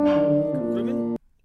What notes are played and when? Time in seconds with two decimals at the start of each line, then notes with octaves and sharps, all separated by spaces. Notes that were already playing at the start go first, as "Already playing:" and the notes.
Already playing: D4
0.15 D#3
0.28 D3
0.39 D#3
0.53 C3
0.60 A#2